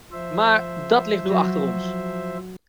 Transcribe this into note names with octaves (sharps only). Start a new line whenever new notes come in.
F3 C5 E5
F#3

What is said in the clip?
Maar dat ligt nu achter ons.